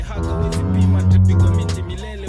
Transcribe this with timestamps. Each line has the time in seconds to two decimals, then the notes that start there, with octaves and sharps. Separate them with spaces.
0.15 E2
0.53 F#2
0.92 F#2
1.30 E2